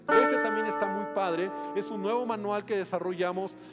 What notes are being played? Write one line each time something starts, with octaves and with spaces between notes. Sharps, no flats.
D4 A4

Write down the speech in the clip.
Este también está muy padre. Es un nuevo manual que desarrollamos